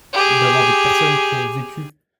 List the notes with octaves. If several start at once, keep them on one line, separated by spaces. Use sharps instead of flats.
G4 G#4